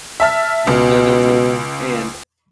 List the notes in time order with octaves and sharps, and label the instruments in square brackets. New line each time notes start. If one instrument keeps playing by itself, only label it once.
[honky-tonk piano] E5 A5 F6
[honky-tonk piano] C#2 [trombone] B2